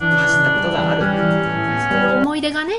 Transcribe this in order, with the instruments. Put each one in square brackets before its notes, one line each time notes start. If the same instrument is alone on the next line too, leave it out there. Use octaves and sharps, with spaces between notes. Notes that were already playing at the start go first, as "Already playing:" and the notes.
Already playing: [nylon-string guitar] E3 [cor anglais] D4
[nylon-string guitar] C#3
C#3
G3
E3
[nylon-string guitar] G3 [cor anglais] C#4
[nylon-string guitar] E3
A2
B3
G3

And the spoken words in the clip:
走ったことがあるっていうことがそういう思い出がね。